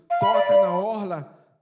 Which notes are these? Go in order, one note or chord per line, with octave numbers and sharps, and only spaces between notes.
F5
B5
D5